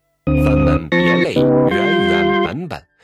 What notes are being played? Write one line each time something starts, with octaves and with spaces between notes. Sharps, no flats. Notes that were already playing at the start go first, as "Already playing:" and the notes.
D2 D3 C4 D#6
F3 C4 A5 C#6 A#6
C#3 B3 D#4 G4 B4
G3 F4 C6 G6